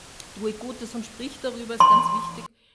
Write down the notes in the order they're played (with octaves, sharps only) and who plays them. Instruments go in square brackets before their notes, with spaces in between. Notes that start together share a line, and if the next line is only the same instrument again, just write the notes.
[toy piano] C6